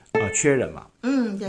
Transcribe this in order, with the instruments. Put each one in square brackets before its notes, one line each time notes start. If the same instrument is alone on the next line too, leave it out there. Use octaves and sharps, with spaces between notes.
[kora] A4